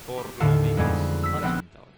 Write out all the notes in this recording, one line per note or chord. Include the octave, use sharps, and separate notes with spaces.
G4
D#2 A2 D3 A4 F5
F2 G3 G#3 B3 G#4 D5
E6 B6
A#1 B3 C4 G5 F#6